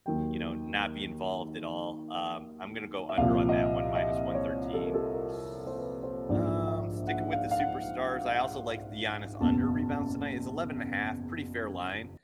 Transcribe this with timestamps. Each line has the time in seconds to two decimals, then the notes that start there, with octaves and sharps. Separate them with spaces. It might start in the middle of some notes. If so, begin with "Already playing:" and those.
0.06 D#2 D#3 F#3 G5
3.09 E5
3.17 C2 A#2 F3 F5
3.49 D#5
3.56 E5
3.95 D#5
4.27 C5
4.34 C#5
4.74 A4
4.84 A#4
4.94 A4
5.12 A#4
5.67 C5
5.77 B4
6.03 C5
6.29 A#1 G#2 F3 D5
6.68 E5
7.07 F#5
7.32 F5
7.51 F5
7.59 F#5
9.41 F#1 E2 B2 A5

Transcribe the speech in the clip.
you know, not be involved at all. Um, I'm going to go under on that one, minus 113. Um, sticking with the superstars, I also like the Giannis under rebounds tonight. Is 11 and a half, pretty fair line.